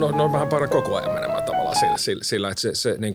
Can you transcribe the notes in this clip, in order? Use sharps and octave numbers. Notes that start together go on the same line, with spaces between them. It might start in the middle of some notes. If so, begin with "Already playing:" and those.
Already playing: G#2 D#3 A3
G#5
C#5
C5
D#5
E5
F#5
G#5